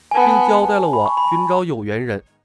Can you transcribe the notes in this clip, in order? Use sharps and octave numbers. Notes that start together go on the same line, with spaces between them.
G#5
B3 A5
B5
C#6
B5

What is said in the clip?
并交代了我寻找有缘人，